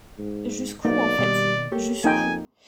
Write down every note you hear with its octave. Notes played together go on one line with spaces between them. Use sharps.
G#2
B1 A#3 D#4 D5
B2 D#3 G3
A#3 G4 A4 C#5
F2 A#3 D#4 G5 G#5